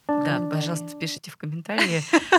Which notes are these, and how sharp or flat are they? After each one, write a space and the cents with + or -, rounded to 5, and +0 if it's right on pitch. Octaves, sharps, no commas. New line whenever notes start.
D4 +0 A5 +0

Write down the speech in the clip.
Да, пожалуйста, пишите в комментарии.